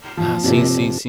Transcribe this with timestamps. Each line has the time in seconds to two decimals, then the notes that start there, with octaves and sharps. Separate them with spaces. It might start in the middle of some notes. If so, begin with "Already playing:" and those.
0.17 F3
0.44 C3